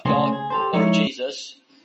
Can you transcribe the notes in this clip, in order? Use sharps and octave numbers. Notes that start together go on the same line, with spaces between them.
C#3 A3 C#4 G#4 C5
G#4
G4 A4 C5
F3 G#3 D#4 E4 A#4 C#5